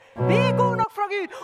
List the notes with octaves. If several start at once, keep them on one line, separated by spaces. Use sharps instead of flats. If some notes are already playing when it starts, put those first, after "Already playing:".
B2 F#3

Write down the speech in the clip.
Vi er gode nok fra Gud.